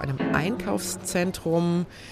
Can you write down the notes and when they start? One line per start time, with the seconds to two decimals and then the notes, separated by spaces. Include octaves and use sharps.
0.20 F2 C#3 E3 G3 A3 C4
0.31 G3
0.42 F3
0.53 F#3